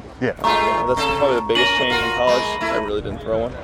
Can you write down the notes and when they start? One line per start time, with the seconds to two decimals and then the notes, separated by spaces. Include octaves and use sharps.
0.44 G#3 A3 F4 A#5 C#6
0.97 C3 A4
1.55 C#4 A#4 A#6 D#7 F#7
1.90 F4 F#4 A#4
2.27 G#3 A#3 B5
2.61 A3 E4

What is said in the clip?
Yeah. Um, you know, that's probably the biggest change in college. I really didn't throw one.